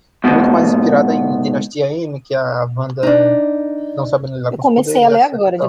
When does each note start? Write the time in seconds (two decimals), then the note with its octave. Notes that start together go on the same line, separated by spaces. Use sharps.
0.24 G#2 B2
3.03 D4 D#4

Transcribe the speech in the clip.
Muito É. mais inspirada em Dinastia M, que a Wanda não sabe lidar Eu com os comecei a ler poderes, agora, e tal.